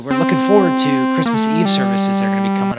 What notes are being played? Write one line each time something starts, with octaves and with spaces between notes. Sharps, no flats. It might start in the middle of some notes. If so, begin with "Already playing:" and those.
C4
A#3
A3
G3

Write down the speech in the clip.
we're looking forward to Christmas Eve services that are going to be coming